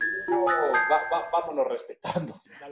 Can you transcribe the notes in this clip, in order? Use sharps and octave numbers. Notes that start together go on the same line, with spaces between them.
G#6 A6
F4 G#5
G#5 D#6 E6 F#6 A6 A#6
A5 D#6 G6 G#6 C7